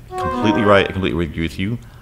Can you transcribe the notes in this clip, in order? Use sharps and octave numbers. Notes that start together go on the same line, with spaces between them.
F#4
C5
B3
D#4
G4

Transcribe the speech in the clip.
completely right i completely agree with you.